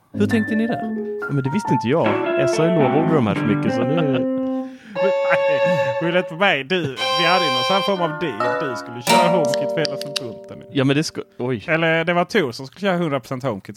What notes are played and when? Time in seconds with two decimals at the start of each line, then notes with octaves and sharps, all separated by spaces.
0.14 G#1
0.31 A6
0.47 D4
0.69 F5
0.82 A3
0.96 G#4
1.22 F6
1.45 A#5
1.65 A5
2.06 D4 E4 F#4
2.24 F4 E5
2.53 A4 E5
2.79 G#2 A3 C4 F#4 G5
3.36 D3 G3
3.68 C4
4.96 C#5 A5
6.97 C5 G5
7.96 D4 F4
8.40 C#4 B4 D#5 E6
9.07 G3 A#3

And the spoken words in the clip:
Hur tänkte ni där? Ja, men det visste inte jag. S har ju lovordat de här så mycket så nu... Nej, skyll inte på mig. Du, vi hade ju någon sån här form av deal. Du skulle köra HomeKit för hela förbunten. Ja, men det ska... Oj. Eller det var Tor som skulle köra 100% HomeKit.